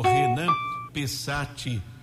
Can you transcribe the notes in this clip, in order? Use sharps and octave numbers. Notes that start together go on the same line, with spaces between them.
F#4
D6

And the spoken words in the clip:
Renan Pessati